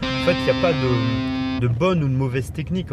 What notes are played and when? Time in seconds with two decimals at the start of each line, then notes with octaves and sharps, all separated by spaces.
0.03 C3 C4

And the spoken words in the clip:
En fait, il n'y a pas de, de bonne ou de mauvaise technique.